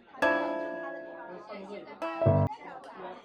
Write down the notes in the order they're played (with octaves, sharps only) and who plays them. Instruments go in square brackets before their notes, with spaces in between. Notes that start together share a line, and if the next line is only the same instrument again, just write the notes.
[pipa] F3 D4 E4 [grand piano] G#6
[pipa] E4
[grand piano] G1 E5